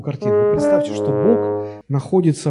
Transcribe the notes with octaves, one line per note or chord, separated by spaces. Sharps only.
G#3
D4
G#2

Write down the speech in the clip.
картину. Вот представьте, что Бог находится